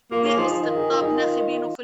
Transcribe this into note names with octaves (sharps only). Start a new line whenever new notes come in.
A#3 F4 A#4
A#3 G#4 C#5
F3 D#4 G#4
F3 D#4 G#4
D#3 F4
D#4 G#4
F4 A#4
D#4 G#4
F4